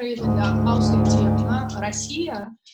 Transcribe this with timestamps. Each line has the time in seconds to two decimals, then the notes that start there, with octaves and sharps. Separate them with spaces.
0.19 D2 G#2